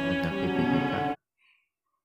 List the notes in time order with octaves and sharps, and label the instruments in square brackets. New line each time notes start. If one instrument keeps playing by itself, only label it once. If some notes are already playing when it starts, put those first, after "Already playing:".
Already playing: [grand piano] E3 [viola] C#4
[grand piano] G3 [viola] C#4
[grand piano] F#3
B2
C#3
D3
D3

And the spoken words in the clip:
menyakiti kita,